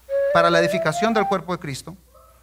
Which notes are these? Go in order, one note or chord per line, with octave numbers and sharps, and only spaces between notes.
C#5
D5
D5
E5
E5
F5
G5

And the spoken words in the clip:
para la edificación del cuerpo de Cristo.